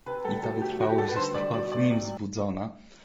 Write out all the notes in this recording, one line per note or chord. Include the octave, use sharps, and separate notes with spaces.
C3 B4
G3 A4
B2 A4
F#3 A3 G4
A2 F#4
G4
G3 A4
B4
D3 C5
G3 D5
B2 D5
A3 D5
C3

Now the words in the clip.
i ta wytrwałość została w nim wzbudzona,